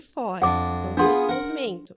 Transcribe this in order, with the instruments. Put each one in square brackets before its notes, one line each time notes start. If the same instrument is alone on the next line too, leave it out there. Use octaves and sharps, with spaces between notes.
[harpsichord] F2 D4 [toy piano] F#5 D6
[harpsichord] B3 F4 G#4 [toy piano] D4 C6
[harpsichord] A#4 F#5